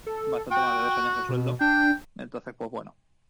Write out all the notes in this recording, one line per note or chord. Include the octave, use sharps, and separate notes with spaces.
A4
F#4 G5
B2
D4 G5